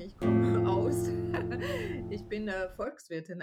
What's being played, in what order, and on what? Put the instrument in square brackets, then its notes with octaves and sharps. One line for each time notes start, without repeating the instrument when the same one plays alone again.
[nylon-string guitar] F2 A2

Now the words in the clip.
ich komme aus. ich bin äh, Volkswirtin